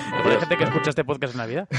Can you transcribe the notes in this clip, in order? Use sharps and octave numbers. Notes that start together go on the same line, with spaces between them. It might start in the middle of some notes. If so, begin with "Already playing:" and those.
Already playing: D4
B4
G4
A4
G4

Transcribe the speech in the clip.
Hay gente que escucha este podcast en Navidad.